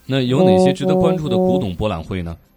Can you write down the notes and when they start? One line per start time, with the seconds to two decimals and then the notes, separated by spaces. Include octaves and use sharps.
0.37 F#3
0.82 F#3
1.26 F#3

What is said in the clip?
那有哪些值得关注的古董博览会呢？